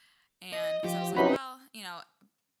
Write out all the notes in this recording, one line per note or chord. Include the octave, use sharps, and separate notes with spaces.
D#5
F3 G4
C3 E3 F#3 C4 C#4 D#4 F#4 B5